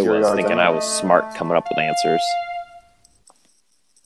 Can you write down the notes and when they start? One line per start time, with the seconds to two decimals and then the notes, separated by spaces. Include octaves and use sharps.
0.10 A3 D#5
1.66 F5